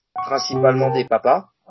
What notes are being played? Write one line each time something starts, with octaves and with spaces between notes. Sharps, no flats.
F#5 C#6
C3 G4
A#4 G5 A5